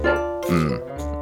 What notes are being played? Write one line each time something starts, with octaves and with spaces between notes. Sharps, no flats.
F4 D5 A5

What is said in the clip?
うん。